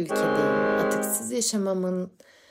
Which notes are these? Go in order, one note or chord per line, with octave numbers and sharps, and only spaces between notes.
D#3 G#3 C4 G4 C#5